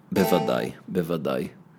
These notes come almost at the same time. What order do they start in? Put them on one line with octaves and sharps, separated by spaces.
A4 A3 G4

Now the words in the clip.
בוודאי, בוודאי.